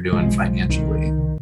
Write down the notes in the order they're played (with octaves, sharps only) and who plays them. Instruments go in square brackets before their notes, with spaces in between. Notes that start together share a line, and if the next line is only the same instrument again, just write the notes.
[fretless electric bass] B1 F3 [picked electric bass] G#3
[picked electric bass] C2 [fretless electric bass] D#3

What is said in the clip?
doing financially.